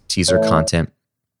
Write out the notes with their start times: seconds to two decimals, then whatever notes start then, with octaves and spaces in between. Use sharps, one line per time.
0.28 A2 E3 A3 C#5